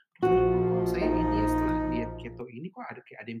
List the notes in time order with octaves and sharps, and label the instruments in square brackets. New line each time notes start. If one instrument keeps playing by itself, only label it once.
[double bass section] A#1 F3 [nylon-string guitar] F#4
[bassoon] D#4